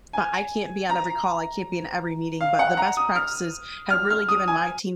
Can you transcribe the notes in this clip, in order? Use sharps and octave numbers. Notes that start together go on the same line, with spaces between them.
G#5
A#5
F5
F#5
A#5
D#6
F6
F6
F6
D#6
G#5